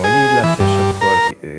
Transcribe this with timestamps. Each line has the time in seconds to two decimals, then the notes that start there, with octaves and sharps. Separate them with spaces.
0.04 G#4
0.43 E3
0.60 G2
1.01 A#4